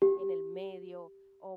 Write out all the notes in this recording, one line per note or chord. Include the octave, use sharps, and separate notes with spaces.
G4